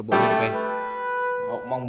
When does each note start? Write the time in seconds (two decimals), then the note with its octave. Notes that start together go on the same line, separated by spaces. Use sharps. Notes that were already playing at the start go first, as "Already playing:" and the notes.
0.12 G3 A3 G4
0.54 B4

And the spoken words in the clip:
lạc bộ Heerenveen. Hậu mong